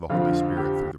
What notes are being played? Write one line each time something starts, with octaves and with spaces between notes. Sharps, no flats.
F2 D3 F3 F4
G4